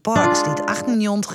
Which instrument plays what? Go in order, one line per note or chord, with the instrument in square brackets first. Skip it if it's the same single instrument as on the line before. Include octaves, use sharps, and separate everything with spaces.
[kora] D4
F4
G#3